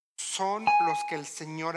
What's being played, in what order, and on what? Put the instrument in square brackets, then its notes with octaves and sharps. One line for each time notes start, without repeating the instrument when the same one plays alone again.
[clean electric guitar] G#5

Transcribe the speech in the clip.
son los que el Señor